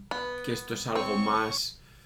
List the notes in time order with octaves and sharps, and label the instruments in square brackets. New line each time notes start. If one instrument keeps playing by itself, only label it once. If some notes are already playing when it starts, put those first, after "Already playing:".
[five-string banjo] B3
[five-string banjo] C4 [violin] C#5 C#6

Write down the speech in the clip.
que esto es algo más,